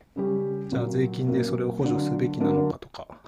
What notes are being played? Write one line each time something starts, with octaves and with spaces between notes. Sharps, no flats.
C#3 G3 C#4 G4
A#2 F#3 A#3
A#2 F#3 A#3
D3 F#3 A#3 D4 A#4
D3 F#3 A#3 D4 A#4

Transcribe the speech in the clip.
じゃあ税金でそれを補助すべきなのかとか、